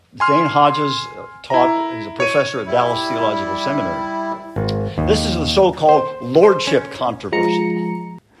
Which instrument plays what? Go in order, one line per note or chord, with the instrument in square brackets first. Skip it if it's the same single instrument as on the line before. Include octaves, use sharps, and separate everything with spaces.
[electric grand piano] G#5 C6 F6
E4 A#5
C#5 D#7
[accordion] G3 E4
[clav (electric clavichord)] G#1
D#2
C5
C5
C#4
[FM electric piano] F3 G#3 A#5 C#7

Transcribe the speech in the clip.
Zane Hodges uh, taught, he's a professor at Dallas Theological Seminary. This is the so called lordship controversy.